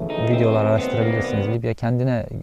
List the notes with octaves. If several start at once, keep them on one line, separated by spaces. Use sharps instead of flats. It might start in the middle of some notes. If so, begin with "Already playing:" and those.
Already playing: D2 C#3 E3 A3
D#4
C4
D2 C3 D#3 G3 B3 C4
A#3
B3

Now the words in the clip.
videolar araştırabilirsiniz. Libya kendine